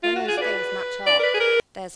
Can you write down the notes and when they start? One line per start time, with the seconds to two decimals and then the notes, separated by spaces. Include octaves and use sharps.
0.03 F4
0.16 F#4
0.28 G#4
0.37 D5
0.41 B4
1.06 D5
1.19 A#4
1.23 B4
1.34 G#4
1.40 A#4